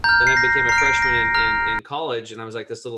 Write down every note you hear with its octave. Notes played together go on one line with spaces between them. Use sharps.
A#5 F6 G6
C7
A#6
A#5 F6 C7
D7
C7
A#6
A#5 F6